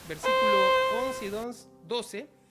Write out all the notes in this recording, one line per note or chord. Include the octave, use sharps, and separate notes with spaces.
C5